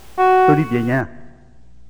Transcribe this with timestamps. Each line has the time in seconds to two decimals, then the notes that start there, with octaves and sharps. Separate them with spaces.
0.19 F#4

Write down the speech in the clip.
Tôi đi về nhà